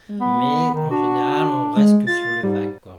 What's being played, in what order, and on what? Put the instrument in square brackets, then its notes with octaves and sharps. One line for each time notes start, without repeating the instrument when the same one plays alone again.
[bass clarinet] B3
D#3
[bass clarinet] D4 [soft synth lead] F#4
[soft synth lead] G#3
[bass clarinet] F4 [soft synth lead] A6
[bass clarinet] G#2 [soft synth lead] G3